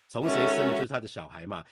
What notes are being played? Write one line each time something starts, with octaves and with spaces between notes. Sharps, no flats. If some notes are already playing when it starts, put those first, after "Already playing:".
D#3 G#3 C#4 F#4 A4 E5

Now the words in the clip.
从谁生的，就是他的小孩嘛。